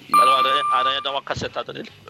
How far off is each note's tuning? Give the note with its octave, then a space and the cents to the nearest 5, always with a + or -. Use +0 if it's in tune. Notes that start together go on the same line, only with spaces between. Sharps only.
D6 +20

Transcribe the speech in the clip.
E o aranha, a aranha dá uma cacetada nele.